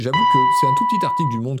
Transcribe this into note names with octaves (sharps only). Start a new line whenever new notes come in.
B5